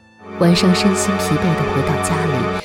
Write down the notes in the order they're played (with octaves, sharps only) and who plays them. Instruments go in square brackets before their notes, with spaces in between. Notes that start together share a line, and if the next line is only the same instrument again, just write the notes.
[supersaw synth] F#2 G#3 F#4 A4 D#5 D6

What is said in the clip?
晚上身心疲惫地回到家里，